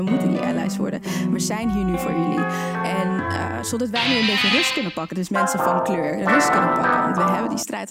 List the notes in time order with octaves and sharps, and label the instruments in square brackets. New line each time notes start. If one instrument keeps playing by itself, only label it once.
[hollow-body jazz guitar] B1 E2 F#3 G#3 F#4 C#5
D#2 G#2 B3 B4 D5
G3
E2 F#3
[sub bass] A1 [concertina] F#4
[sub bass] F3 [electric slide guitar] C4
[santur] G#4
A3
[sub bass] F#2 [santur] E4
[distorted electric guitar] C#3 F3
B4
C4
B3 G#4
C4
[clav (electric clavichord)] C4 C5 F5 G#5
C3 D#3 F3
A1 D3 A3 D4 F#4 E5
A#1 E2 C3 D4 E5 G5
B3 D#4 E4 G4 A4 B4
E2 G2 A3 D4 D5